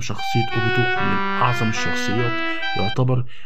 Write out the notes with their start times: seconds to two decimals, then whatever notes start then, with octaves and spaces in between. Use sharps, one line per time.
0.18 G5
0.50 F#4
0.96 G3
1.45 F4
1.75 B3
2.18 E4
2.62 G5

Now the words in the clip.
شخصية أوبيتو من أعظم الشخصيات. يعتبر